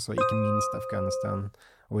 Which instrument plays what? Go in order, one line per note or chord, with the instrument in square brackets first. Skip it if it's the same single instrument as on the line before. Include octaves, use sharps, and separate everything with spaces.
[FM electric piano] C5 D#6